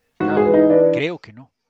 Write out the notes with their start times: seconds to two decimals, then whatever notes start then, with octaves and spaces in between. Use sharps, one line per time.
0.20 G#2 F#4
0.37 G#4
0.45 E3
0.54 D#4
0.69 E3 D4